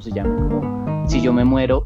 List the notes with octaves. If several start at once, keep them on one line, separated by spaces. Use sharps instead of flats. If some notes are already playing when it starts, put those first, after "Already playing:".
G2
A#3
D3
A#3
G#2 B3
D#3 D#4
G#2 E4